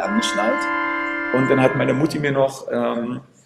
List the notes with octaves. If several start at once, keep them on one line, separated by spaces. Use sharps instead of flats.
D4 E4 C5 F5 A5 C6